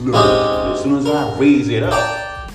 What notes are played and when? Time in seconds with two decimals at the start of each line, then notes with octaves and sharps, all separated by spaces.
0.13 G#2 C3 G#3 C#4 G4 D#6
1.06 A#4
1.91 D5 G5 A5 A#5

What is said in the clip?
low. But as soon as I raise it up,